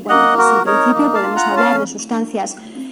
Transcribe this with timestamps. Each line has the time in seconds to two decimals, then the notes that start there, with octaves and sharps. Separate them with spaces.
0.09 A#3 D#5 F#5
0.38 F#4 A#4
0.66 D#4 A#4 C#5
0.94 A#3
1.15 F5 A5
1.23 F4
1.36 F#5 A#5
1.50 C#4
1.57 F5 A5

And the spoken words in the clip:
Bueno, pues en principio podemos hablar de sustancias